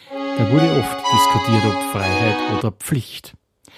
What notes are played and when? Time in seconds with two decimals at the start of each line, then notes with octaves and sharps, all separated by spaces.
0.09 C#4 G#4
0.57 F#5
1.03 C#4 G#4 B5
1.51 G#5
1.99 B3 D#4 F#4 G#5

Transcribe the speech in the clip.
Da wurde oft diskutiert, ob Freiheit oder Pflicht.